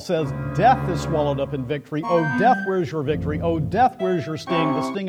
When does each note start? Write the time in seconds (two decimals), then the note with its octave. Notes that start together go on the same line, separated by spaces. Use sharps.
0.18 D2 C#3
2.03 A#3 C#6
2.17 G6
2.30 B3
2.42 G3
3.04 A1 F2
3.99 E5
4.47 C3 C4 C#4 E4 G5 C#6